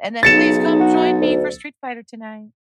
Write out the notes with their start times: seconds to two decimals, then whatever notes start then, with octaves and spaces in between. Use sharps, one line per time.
0.23 B1 C#3 D#4 A6 C#7 E7
0.80 F#4
1.21 D2